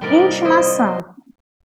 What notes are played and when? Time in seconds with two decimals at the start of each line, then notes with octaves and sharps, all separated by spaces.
0.01 C3 G3 A#3 D#4 A#4 D5
0.45 C5 D#5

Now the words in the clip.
intimação.